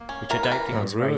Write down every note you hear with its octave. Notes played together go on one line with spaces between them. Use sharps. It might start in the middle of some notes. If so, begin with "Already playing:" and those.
Already playing: A#3
C#4
E3 A#4
B4
E3 A#4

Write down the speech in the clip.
which i don't think Oh, was really?